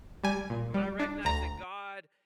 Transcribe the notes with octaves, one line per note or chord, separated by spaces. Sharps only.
G3 G#5
A#2
G3
D4
D2 A#5